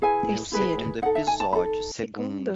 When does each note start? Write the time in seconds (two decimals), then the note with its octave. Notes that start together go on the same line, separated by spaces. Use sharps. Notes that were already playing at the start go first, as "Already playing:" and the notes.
0.02 E4 G#4 B4 G#5
0.52 E4 G#4 B4
1.02 D#4 F#5
1.06 A4
1.15 E5
1.27 G#5
1.40 A5
1.52 D#4 B5
1.55 A4